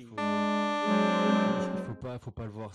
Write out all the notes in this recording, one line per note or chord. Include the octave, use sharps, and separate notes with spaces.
G#3 D4
F#3 G#3 C4